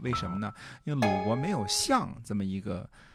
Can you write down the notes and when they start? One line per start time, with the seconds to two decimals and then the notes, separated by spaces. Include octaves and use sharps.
0.13 E6
1.02 G#4 D#5 G5 G#5